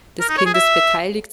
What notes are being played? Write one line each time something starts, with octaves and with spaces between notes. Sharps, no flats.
A#4
D#4
C#5
G#4
E5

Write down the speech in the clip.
des Kindes beteiligt